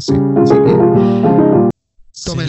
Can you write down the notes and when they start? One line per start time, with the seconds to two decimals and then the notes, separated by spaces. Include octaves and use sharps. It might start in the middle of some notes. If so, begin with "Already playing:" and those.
0.08 C#3 G3
0.36 C#3 G#3 F4
0.50 G#4
0.65 C3 F3 G#3 A#4
0.80 F4
0.94 A#2 G3
1.23 C#3 F3 G#3 F4
1.38 D#4
1.52 A#2 G3 F4